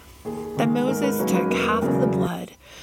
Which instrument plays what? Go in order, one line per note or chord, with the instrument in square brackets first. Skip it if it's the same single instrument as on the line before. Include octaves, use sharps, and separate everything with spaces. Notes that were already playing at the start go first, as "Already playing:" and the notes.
[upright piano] D#2 G#4
D#3 G#3
G#2 A#4
B4
F#3 A#3 C#4 C#5
B4
E1 A#4
E2 C#3 F#3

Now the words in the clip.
Then Moses took half of the blood